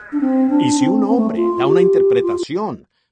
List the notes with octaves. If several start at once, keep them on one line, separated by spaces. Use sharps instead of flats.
D4
C4
D4
C4
C4
A3
F4
G4
F4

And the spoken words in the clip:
Y si un hombre da una interpretación,